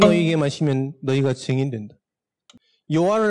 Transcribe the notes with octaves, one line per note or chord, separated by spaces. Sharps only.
G#3 C#6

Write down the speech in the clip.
너희에게 마시면 너희가 증인된다. 요한을